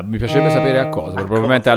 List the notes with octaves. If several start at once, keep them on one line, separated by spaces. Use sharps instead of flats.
D#3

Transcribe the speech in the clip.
Uh, mi piacerebbe sapere a cosa. A probabilmente cosa?